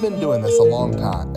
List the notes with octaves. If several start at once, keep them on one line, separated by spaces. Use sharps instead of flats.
D5
A#4
A1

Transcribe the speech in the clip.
been doing this a long time